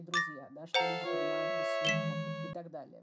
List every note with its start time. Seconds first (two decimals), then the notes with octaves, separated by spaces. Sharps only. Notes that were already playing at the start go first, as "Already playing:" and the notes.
0.14 D6 A6 A#6
0.74 A4 C5 F5 F#5 A#5
1.05 F4 B4 C#5 E5
1.85 D#3 E3 G#3 B6 E7 G7